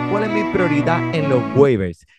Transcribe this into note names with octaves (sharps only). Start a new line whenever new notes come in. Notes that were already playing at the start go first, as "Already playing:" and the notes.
Already playing: B2 D4
E4
D4
E4
A2 E3 C#4